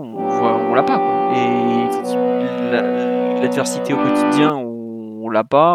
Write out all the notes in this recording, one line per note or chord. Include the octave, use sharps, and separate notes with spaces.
A#2 F#3 B3 D4 G4
B2 F#3 B3
A#2 G3 B3 D4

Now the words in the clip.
On voit, on l'a pas quoi. Et effectivement, l'adversité au quotidien, on, l'a pas.